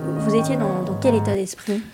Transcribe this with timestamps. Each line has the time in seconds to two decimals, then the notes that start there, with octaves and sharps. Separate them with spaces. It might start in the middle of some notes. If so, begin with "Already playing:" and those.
Already playing: B2 D#3 C#4 D#5
0.16 C#4 D#5
0.27 C#6
0.38 D#3 G5
0.44 C#5
0.49 B4
0.60 B3 C#5
0.82 G#2
1.04 G#2 A#5